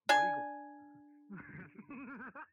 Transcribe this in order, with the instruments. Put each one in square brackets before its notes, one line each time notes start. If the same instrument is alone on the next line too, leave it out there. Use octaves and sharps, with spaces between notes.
[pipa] D4 G#5